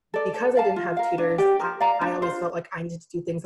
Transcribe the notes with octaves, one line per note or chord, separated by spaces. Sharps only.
A4 D5
A4
D5 F5 A5
F4
A#4 F5
D4
G4 D5 G5
A#4
D5 F5 A#5
D4
F4 C5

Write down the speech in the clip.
because I didn't have tutors, I, I always felt like I needed to do things